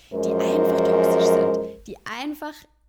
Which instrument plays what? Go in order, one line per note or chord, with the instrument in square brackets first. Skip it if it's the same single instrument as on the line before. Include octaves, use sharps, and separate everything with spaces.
[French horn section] F#2 F3 G#3 A#4 C5